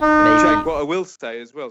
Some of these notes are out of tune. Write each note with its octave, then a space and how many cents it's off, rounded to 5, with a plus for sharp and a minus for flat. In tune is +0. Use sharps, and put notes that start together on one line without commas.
D#4 -35